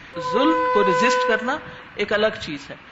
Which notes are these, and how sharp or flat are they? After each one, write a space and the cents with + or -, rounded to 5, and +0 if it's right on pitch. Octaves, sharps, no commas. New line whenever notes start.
B4 +30